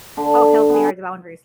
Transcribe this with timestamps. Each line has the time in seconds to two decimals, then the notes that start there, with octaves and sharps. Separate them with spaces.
0.17 D3 A5
0.69 B3 G#4